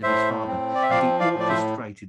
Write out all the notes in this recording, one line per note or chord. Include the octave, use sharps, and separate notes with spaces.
A2 C5 E5
C4
D5
E5
F3 D5 F5
D5 F5
A2
D5
C5 E5